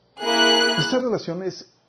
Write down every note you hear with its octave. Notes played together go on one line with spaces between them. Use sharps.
A#3 E4 G#4 F#6